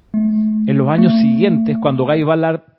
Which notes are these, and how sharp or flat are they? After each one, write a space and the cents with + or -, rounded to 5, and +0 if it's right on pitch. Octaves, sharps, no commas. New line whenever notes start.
A3 -40
A3 +30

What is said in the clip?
en los años siguientes, cuando Guy Ballard,